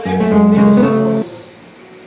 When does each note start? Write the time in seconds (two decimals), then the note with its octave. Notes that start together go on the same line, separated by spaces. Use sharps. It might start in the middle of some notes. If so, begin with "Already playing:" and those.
0.05 F#2
0.20 A3
0.31 F#2 G#3
0.57 C#3 G#3
0.77 B3
0.83 C#3 A3